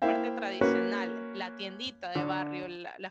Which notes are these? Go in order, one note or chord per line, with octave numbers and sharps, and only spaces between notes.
A#3 E4 C5 E5 F5 G5
A#3 C#4 F#4 B4 C#5
D3